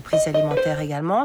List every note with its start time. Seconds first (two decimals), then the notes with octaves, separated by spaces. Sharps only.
0.13 D#5
0.34 D#5
0.51 B4
0.57 C5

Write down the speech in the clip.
prix alimentaires également.